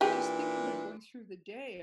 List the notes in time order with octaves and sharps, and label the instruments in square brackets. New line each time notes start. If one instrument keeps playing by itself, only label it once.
[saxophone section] A#2 E3 D4 [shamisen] G4 G#4